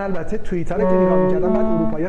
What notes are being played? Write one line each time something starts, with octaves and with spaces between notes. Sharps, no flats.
F#3 G#4
F#4
A3